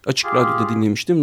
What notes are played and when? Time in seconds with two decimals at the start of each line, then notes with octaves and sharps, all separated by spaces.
0.23 F4 G4 G#4